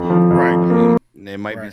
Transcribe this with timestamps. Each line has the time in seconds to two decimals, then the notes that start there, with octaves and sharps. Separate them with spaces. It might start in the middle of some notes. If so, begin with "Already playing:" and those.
Already playing: F2
0.10 F3
0.30 F2
0.51 F3
0.70 A#3